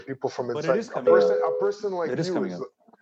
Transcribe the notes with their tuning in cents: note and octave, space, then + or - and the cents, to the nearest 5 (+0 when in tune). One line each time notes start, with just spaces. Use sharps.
G#4 +25 B4 +25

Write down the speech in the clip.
People from But it inside. coming a person, a person like It is you coming is out.